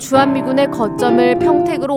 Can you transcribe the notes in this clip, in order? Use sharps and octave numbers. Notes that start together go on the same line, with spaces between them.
C3 E3 G3 C4 D4
G#4
F4 G4
F4 G4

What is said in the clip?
주한미군의 거점을 평택으로